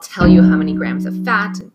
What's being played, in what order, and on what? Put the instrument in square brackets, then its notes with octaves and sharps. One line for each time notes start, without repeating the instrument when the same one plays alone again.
[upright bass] F#3 D#4